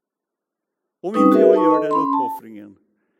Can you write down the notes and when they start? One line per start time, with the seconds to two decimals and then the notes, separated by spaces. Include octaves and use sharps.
1.14 G3 C4 C#4 D#4 B4 D#6
1.32 F#4 G#4 A#4 B4 E5
1.53 D#4 B4 A5 C#6
1.70 A4 D#5
1.91 C#4 B5 C6
2.13 A5